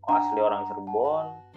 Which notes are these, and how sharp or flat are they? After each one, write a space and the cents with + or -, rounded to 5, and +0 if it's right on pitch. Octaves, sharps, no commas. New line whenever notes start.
D4 +0 F#5 +0 A#5 +0
F#5 +0 A5 -35